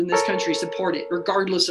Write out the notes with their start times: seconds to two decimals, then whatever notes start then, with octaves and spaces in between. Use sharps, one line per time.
0.12 A4 A#4 C#5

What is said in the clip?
in this country support it, regardless